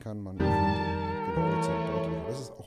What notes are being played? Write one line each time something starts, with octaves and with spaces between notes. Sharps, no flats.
F2 D#3 G3 G4 A#4 A5
E3 A3 C#5